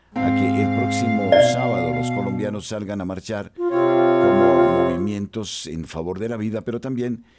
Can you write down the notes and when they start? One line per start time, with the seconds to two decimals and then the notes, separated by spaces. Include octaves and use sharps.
0.16 G#2 C4 F5
1.32 B2 D5
3.58 F4
3.71 C3 C4 F4 C#5